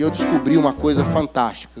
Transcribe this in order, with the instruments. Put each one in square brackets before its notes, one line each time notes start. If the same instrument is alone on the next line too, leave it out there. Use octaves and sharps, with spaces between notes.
[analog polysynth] G2 F3
B3 C4 D4 E4 F#4
C#4
D2
E2 G2 A#2 E3 F3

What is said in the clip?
eu descobri uma coisa fantástica.